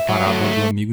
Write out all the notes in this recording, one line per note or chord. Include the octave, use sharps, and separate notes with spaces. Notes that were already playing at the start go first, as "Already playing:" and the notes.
Already playing: E5
F#3
A3
A3